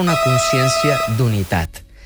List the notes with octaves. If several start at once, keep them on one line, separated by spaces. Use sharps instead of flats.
E5 D#6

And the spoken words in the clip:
una consciència d'unitat.